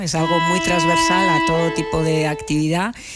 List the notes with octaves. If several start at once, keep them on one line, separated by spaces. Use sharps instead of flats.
E4
A4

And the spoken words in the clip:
Es algo muy transversal a todo tipo de actividad